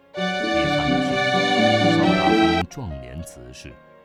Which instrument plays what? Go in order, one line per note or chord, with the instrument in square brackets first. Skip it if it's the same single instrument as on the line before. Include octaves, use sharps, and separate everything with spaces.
[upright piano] F#3 [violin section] D5 F#5
[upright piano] A3 E4
D3
G3 C4
[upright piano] C3 [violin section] D5 F#5
[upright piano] G3 B3 D4
A2
E3 G3 D4
[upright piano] F#3 [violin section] E5 G5
[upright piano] A3 E4